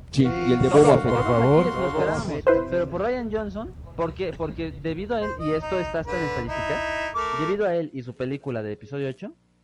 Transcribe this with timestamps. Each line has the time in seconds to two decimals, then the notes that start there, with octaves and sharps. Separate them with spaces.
0.24 F#4 F5 F#5
1.09 C6
2.47 E4 B4 C5
5.21 C5
5.40 D#5
5.62 D#4
6.07 D3 B4
6.48 D#4 E4
7.15 A3 A#4 D6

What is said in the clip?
Sí, y el de Boba por Fett. todos favor. lo. Pero por Ryan Johnson, porque porque debido a él y esto está hasta en estadísticas, debido a él y su película de episodio 8